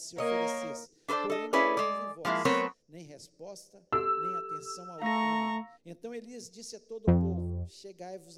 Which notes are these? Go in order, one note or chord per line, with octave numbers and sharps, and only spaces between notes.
A#3 A#4 C#5 D#5
D4 A4 B4 C5 D5
A4 D#5
C#4 E4 G#4 B4 C#5 D5
G#3 D5
F3 G#3 A#3 E4
F#3 A3 B3 C4 A#4 C#5
G4 A4 E6
A3 F5 A#5 C#6 A#6
F2